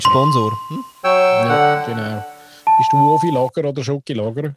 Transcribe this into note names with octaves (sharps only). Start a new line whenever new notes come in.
C6
F#3 C#5 G5 E6
D3 F#5
A5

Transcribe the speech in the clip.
Sponsor. Hm? Ja, genau. Bist du Ofi-Lager oder Schoki-Lager?